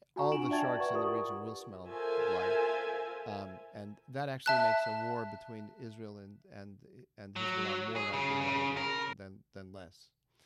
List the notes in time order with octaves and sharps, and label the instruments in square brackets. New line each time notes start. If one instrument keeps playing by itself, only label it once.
[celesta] F#4 G#5 A#5 C#6
D4 F4 F#5 D7 E7 F#7
D5 E5 G5 A5 G#6 A6
F#7
B4 D5 F#5 C#6
F4 G4 A#4 C#6 D#6
[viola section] F4 A4 A#4 C5 E5 G#5
[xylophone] E5 A5 F#6
[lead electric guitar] F#3
G#4
C#3
C#3
A#4